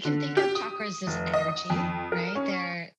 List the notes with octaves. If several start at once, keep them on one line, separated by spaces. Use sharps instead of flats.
D3
G4
D#6
F1
D#5
D#6
F2
A#4
C#4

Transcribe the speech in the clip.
can think of chakras as energy, right? They're